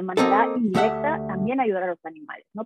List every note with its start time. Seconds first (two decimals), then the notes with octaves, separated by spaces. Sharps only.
0.17 A#3 C4 D#4 A4
0.75 D2 A3 G4 E5 F#5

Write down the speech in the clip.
manera indirecta también ayudar a los animales, ¿no?